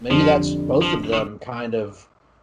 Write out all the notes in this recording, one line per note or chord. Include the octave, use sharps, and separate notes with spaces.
F2 D3 F3 G3
F3
D#3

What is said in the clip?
Maybe that's both of them kind of